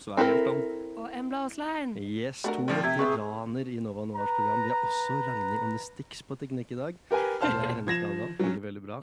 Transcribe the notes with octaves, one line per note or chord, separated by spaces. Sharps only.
C4 E4 A4 A#4
A3 D4 F#4 A#4
A#1 F3 C4
C3 E5 G#6
C4 G#4 B4 E5 C#6
B4 A#5
G4 A#4 B4 G#5
E1 C5 A5 F6
F3 G#6 A#6 E7
F#3 C#4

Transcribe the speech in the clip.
Sverre Hilton. Og Embla Aaslein. Yes, to veteraner i Nova Noirs program. Vi har også Ragnhild on the Sticks på teknikk i dag. Det er hennes kallenavn. Veldig, veldig bra.